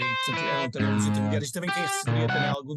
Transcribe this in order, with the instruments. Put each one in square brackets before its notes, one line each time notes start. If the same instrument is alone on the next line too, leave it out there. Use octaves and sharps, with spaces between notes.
[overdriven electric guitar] C5
E4 B4
G#2
G4
A#2
C2 F#5